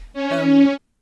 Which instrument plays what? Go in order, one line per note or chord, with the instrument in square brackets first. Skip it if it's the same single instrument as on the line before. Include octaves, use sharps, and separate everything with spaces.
[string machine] C#4